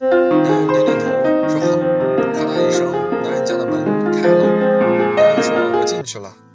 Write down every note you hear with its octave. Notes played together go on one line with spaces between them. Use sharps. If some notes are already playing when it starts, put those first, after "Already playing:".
Already playing: C4
F4
D#3
G#4
C5
A#3
C4
D#4
D#3
F3
C4
C3
A#3
D#4
F3
F4
G#4
A#3
C4
F4
D#3
G#3
F4
F3
G#3
C4
A#2
G#4
D#5
A#3
F4
G#4